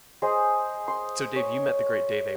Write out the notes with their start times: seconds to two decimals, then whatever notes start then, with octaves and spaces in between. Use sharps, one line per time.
0.22 G#4 C5 D#5
0.88 C6
1.36 C#5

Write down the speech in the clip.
so, Dave, you met the great Dave A.